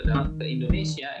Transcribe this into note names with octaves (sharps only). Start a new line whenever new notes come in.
D#3
C#3
D#3
D#3